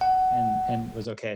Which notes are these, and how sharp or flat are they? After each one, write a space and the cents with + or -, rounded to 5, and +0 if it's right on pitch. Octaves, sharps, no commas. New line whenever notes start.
F#5 +15